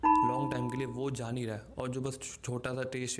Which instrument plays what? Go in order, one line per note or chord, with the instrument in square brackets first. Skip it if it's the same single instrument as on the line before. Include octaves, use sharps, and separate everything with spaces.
[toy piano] D#4 A5 B5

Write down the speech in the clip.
लॉन्ग टाइम के लिए वो जा नहीं रहा है। और जो बस छोटा सा टेस्ट